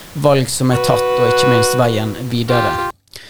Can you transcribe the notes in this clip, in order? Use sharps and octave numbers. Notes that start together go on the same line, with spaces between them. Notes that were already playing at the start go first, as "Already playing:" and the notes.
F#4 B4
F4 G4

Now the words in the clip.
valg som er tatt, og ikke minst veien videre.